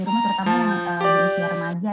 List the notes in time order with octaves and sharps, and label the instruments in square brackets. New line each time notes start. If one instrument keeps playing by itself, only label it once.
[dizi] A#5
[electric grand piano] F3 [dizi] A5
[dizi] G6
[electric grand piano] G4 D5